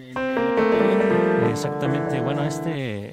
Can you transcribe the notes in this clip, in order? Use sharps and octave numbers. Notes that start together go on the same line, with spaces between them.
C4
A#3
A3
A3
G3
G3
F3
D3
D3
E3
D3
D3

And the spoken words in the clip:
en, la parte del lente. Exactamente, bueno, este,